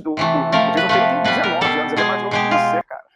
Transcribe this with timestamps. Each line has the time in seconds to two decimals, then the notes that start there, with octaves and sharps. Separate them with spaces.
0.17 C3 E3 A3
0.52 C3 F3 A3 A#4
0.77 B4
0.89 C3 F3 A3 B4
1.24 B2 G3 B4
1.43 A#4
1.61 B2 G3 A4
1.96 B2 G#3 G#4
2.31 B2 G#3 G4
2.51 F4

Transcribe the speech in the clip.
Do, o, o Jason Taylor tem 19 anos, ele é mais novo que você, cara.